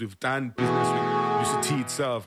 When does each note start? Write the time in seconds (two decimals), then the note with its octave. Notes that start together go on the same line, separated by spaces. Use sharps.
0.58 B2 E3 A3 F#4 G#4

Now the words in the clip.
We've done business with UCT itself.